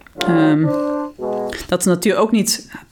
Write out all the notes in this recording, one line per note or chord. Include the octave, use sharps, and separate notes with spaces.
D2 A2 F#3 G3 D4 F4
D4 C5
B2 G#3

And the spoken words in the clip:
um, dat de natuur ook niet